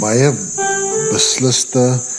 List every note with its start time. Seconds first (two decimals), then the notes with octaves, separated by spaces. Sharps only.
0.58 G4
0.91 A4